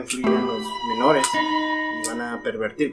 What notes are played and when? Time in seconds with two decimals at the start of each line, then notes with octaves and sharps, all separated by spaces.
0.24 A3 G4 B5
1.34 D#4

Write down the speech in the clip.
influir en los menores y van a pervertir,